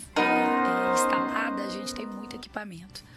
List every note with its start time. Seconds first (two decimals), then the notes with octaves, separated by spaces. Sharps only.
0.16 B3 C#4 D#4 A#4 C5